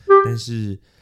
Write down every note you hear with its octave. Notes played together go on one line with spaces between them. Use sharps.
G4